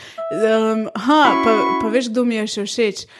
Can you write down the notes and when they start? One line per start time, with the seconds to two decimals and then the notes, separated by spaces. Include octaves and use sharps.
0.18 E5
1.25 C#4 E4 F#4 B5 C#6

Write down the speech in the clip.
um, ha, pa, pa veš, kdo mi je še všeč?